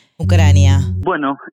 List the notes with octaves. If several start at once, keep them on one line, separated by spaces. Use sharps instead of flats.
F#2